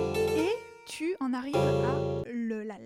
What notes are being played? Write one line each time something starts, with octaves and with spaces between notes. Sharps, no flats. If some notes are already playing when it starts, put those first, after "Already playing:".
Already playing: F2 D3 G3
A4
A4
A#4
F2 C#3 G3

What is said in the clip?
Et tu en arrives à le,